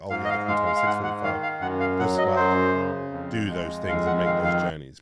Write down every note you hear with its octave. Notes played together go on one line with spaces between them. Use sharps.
G#2 F5
D#5
F5
G#3 F5
F5
F5
G#2 F#5
F#5
D#3 F5
F5
F#2 F#5
F5
F#3 F#5
D#5
F#2 C5
C#3
F2
G#3
F2 F5
F#5
D#3 F5
F5